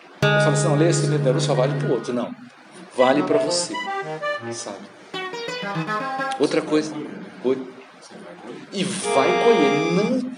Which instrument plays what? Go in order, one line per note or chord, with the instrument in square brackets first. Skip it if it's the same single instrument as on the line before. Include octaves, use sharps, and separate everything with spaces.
[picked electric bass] D3 [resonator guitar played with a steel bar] G#3
[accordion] B5
F#3
C3
F3
B5
G4
D#3
D5
A#2
[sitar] F#4
A#4
B4
G3
D#3
G#3
C4
C4
[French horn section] C3 A#3 [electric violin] G#4 D6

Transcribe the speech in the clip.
Eu falo assim, não, a lei da semeadura só vale para o outro. Não, vale para você, sabe? Outra coisa... Oi? E vai colher. Não